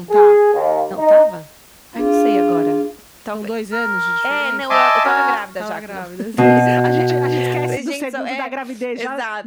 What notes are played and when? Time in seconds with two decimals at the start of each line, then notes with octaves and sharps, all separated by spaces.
0.10 G#4
0.54 D#2
0.98 D#4
1.97 D4 F4 G#4
3.72 A#4
4.70 D#5 E5 G#5 A5 C6 D6
5.05 C#4 F#4 A#4 C#5
6.38 B2